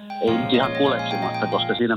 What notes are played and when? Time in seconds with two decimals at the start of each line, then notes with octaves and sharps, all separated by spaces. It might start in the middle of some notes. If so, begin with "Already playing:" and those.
Already playing: G#3
0.10 G5
0.27 A#2 F3 G#3 C#4 F5
0.54 D#5
0.63 C#5
0.75 D#5
0.86 F5
0.99 G#5
1.11 G5
1.22 D#5
1.34 G5
1.52 F5